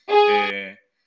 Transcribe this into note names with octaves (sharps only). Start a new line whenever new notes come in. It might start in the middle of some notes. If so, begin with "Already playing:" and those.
G#4